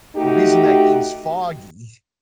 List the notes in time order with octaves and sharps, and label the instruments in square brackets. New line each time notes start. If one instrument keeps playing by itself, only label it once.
[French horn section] A3 D#4 F#4 G4